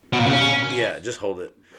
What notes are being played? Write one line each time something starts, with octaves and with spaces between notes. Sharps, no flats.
B2
A#2
C#3
C#4